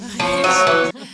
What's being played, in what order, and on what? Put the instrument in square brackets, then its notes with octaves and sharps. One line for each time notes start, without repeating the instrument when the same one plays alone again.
[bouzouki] F3 [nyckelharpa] C#5
[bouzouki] F#3
E3